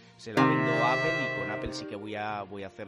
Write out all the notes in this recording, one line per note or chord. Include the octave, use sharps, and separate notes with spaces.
C3 D#3 E5